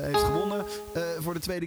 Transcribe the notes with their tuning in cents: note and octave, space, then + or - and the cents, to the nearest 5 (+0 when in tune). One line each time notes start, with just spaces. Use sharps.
G#3 +20 G#4 +0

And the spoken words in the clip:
heeft gewonnen eh, voor de tweede